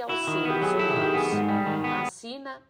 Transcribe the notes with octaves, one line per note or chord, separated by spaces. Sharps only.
E4 F#4
D#3
B3 G4
F#3 G#4
A4
E4
G#4
D#3
G4
B3 G#4
G#2
G3
D#3
B3